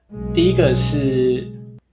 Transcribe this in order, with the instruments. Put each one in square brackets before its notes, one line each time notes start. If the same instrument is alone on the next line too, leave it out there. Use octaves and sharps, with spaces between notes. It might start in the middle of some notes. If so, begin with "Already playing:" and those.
[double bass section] B1 C#3 G#3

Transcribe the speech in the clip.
第一个是